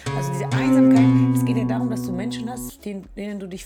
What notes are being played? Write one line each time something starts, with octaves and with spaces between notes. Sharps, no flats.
C#3
C3
B2